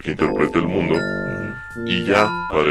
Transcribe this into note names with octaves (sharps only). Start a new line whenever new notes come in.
G#1 A5
G1
F6 A6
A#2
F3 A5 B5 F6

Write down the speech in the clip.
que interpreta el mundo. Y ya para